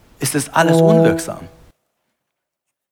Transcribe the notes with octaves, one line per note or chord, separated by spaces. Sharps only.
E3